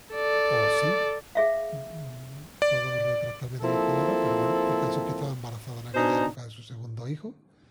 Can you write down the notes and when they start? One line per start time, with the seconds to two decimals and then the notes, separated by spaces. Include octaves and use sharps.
0.14 A4 D5
1.35 G#4 E5 F5
2.62 D5
3.62 F3 A#3 C4 E4 A4
5.94 B2 D4 D#4 C5 G#5 A#5